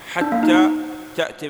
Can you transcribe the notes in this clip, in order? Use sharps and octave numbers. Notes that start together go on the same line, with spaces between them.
D4
A#3
D#4
D#4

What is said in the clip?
حتى تأتي